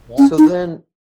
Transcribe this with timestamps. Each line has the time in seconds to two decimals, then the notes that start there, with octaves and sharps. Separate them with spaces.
0.18 C#4
0.38 D#4